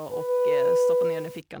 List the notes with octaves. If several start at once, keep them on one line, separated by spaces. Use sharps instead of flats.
B4